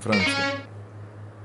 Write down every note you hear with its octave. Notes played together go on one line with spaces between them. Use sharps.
A#4
D#4
C#4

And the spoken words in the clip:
Francia.